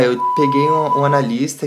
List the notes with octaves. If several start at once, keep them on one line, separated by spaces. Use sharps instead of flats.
B5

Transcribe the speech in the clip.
eu peguei um, um analista